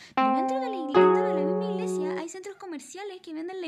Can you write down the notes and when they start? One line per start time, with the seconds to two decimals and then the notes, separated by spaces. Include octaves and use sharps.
0.17 C4
0.94 F#3 F#4 G#4